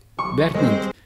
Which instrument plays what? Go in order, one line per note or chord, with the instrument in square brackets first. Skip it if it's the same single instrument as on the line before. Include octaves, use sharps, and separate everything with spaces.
[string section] B1 [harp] C#6
[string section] G3 C4 C5 [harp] G#3